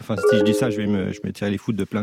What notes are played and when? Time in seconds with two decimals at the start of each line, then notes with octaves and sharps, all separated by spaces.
0.18 B4
0.23 G#4
0.29 C5
0.35 C#5
0.41 D#4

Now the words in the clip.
Enfin si je dis ça je vais me je vais tirer les foudres de plein